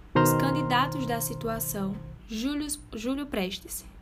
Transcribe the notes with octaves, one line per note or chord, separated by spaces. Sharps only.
B2 D#3 C5 A#5 C6 F6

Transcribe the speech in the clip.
os candidatos da situação, Júlio, Júlio Prestes